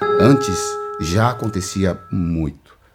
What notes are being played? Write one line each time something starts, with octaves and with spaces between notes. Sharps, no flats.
G#4 E6 G#6